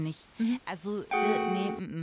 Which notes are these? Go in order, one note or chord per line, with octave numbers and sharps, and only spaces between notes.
A3 F#4 G#4 F#5 G5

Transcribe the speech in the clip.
nicht. Also, de, nee, mm,